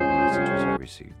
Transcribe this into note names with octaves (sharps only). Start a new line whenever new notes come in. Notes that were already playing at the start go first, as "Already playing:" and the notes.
Already playing: G#3 C#4 F4 G#4 C5
F2 C3 G3 C#4